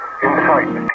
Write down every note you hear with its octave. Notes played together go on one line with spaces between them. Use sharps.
F2 C#3 F#3 D#4
F4
C4
F3 G#3 A#3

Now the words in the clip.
Inside, Mr.